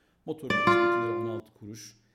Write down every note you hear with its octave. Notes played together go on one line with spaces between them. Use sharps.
D5
F4